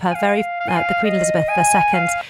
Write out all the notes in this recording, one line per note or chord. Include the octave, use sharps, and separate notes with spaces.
G#5
F5
F5
G#5
F5
D#5
G#5
F5